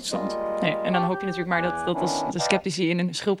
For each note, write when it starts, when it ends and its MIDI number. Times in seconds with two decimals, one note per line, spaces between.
0.11 0.91 55
0.11 0.91 56
0.11 0.91 58
0.11 0.91 65
0.11 0.91 75
0.93 1.06 67
0.93 1.06 79
0.93 1.06 81
0.93 1.06 85
0.93 1.06 86
1.13 1.43 67
1.13 1.43 91
1.52 1.87 40
1.52 1.87 80
1.52 1.87 86
1.52 1.87 90
1.94 2.30 51
1.94 2.30 59
1.94 2.30 61
1.94 2.30 62
1.94 2.30 64
2.39 2.57 71
2.39 2.57 74
2.39 2.57 75
2.39 2.57 77
2.39 2.57 79
2.39 2.57 81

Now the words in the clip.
niet stand. Nee, en dan hoop je natuurlijk maar dat, dat als de sceptici in een schulp